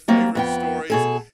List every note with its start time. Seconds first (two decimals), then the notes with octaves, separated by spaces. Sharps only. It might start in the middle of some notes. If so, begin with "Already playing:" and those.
0.08 F#3 G3 A#3 C4
0.35 F2 B3 G5
0.90 B2 G#4 A4